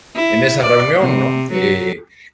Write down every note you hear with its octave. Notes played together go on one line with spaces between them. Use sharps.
E4
D5
C3
F#3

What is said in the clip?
en esa reunión, ¿no? Eh,